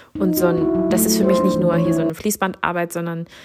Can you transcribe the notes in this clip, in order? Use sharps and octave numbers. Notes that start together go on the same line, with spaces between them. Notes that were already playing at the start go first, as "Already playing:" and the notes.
D#4
F#4
E4
F#3
A3
F4
C5
D4
E3
C#5
E4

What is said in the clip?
Und so ein, das ist für mich nicht nur hier so eine Fließbandarbeit, sondern